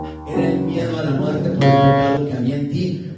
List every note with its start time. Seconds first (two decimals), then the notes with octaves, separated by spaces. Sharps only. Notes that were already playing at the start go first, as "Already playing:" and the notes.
Already playing: D#2
0.34 C#3 F#3 C#4 F#4
0.76 A#2
1.18 F#3 C#4
1.61 A#2 C#3 C#4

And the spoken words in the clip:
Era el miedo a la muerte por el pecado que había en ti.